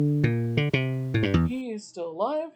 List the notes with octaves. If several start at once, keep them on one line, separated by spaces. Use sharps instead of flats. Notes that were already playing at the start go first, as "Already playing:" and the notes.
Already playing: D3
A#2
D3
C3
A2
G2
E2